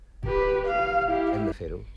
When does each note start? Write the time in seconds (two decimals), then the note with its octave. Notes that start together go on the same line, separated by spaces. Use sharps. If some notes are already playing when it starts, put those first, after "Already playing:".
0.24 G4 B4
0.67 F5
1.07 E4 G4